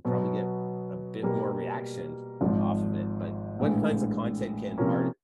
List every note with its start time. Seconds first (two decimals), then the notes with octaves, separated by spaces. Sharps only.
0.05 B2 F#3 B3
1.23 B2 G3 A#3
2.41 G#1 G#2 F3
3.59 A#1 A2 E3 G#3
4.78 C3 F3 A#3 C#4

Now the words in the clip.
probably get a bit more reaction off of it. But what kinds of content can art